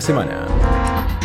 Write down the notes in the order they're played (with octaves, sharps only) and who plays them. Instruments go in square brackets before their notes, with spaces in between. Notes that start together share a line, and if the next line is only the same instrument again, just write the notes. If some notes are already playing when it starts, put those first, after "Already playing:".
[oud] D#3 E3 C#4
[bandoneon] A#3 C4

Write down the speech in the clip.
semana.